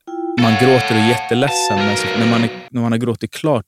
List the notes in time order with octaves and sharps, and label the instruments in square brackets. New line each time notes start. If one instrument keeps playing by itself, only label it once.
[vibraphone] E4 F4 G5
[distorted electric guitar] A4 C#5 [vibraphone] F5 F#5
[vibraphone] F#4 B4 F5 [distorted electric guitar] A5
[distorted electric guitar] B1 A#4